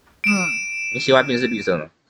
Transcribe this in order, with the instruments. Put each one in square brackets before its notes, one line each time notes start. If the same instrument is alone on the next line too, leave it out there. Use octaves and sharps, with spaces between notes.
[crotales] D7 E7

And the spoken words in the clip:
嗯，你西瓜冰是绿色吗？